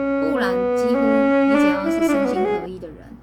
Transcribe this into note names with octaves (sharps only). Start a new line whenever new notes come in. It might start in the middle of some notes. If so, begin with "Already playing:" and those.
Already playing: C#4
B3
C#4
D4
E4
E4
D4
C#4
B3
F#4
G#4